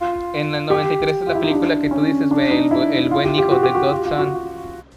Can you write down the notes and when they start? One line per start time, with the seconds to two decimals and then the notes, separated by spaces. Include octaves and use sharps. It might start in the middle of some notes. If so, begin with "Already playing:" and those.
Already playing: F4
0.70 G4
1.27 F4
1.35 E4
1.43 D#4
1.51 D4
1.91 C#4
2.31 D4
2.51 D#4
2.71 E4
3.11 F4
3.24 G4
3.38 G4
3.51 F#4
3.63 G4
3.75 F#4
3.91 F4
4.05 F4
4.18 F#4